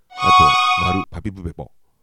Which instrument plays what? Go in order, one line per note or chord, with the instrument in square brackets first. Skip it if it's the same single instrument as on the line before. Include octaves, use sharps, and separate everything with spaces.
[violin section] F#5 C#6 D#6